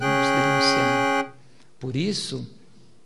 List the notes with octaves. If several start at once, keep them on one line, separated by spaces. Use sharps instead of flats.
C#4 G#4 G5 F#6